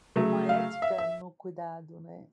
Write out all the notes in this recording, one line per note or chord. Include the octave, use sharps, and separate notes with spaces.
C#3 F#3 A3
F5
E5
E5